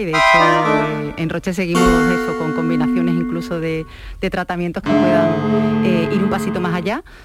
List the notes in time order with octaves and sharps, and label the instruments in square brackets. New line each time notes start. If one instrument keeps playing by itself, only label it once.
[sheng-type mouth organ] E5 G5 B5 C6 D#6 F6
D#4 F4 D5
A3 D4 E5 D6
[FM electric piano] B3 F#6 C7 [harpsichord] F#4 A4 F5 [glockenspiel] C#6
[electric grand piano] G#2 [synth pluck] D3 E5 [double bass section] A3 [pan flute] G#4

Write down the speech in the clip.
y de hecho eh, en Roche seguimos eso con combinaciones incluso de, tratamientos que puedan eh, ir un pasito más allá.